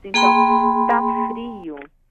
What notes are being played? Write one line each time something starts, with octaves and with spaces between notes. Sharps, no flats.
A#3 G#4 G5 B5 C6